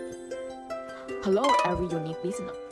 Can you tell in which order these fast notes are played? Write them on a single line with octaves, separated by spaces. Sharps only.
C6 B5 D5 D#5